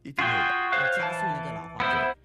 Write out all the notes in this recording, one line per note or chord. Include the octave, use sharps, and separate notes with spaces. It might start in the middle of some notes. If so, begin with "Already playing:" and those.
F4 F#4 G#4 G5
C5 C#5 F5 F#6
E3 A5
B3 E4 C5